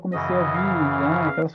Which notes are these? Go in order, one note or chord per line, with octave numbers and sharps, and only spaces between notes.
F#2 C#3 E3 D#5
F5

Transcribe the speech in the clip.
comecei a ouvir ah, aquelas